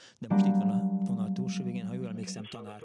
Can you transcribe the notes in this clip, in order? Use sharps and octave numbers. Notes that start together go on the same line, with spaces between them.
F#3 G3 A#3 D4